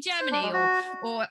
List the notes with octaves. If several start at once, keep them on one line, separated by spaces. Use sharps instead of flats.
C5
D4
G#3
F#4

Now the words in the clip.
Germany or or